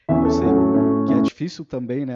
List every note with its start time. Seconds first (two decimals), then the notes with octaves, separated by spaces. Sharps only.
0.09 E2 E3 C#4 E5
0.25 A4
0.41 A2 F#3 A3 C#4 F#4
0.58 A4
0.74 A2 A3 C#4
1.08 A2 A3 C#4